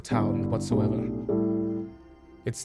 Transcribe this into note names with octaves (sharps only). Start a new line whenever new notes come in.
G1 G2 D3 G3 E4
B1 A2 A3 D4 G4
A2 G3 E4 A4